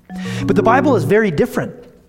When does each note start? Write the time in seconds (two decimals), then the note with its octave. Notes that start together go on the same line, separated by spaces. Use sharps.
0.10 F#3
0.25 A#2
0.40 C#4
0.56 F#4
0.71 F#3
0.87 A#2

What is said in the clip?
But the Bible is very different.